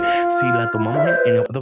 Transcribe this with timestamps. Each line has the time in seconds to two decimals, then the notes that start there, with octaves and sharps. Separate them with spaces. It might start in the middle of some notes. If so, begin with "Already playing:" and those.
Already playing: F4
0.73 E4
0.84 F4
0.95 E5
1.05 C5
1.17 B4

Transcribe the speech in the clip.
si la tomamos en, en otra